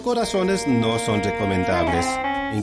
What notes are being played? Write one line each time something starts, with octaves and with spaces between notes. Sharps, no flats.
A#3
F4
E4
C#4
C4
C#4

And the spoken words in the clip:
corazones no son recomendables en